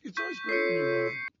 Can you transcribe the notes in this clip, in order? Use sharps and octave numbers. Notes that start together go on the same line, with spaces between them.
C#6 G6 B6
F4 A4 C#5 C7 C#7